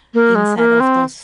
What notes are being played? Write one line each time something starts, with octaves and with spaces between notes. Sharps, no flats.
A#3
G#3
A#3
C4